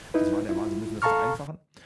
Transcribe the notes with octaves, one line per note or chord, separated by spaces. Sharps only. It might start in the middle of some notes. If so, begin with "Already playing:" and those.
D#4 E4 B4
E4 F4
A4 F5 A5 A#5 C#6 F6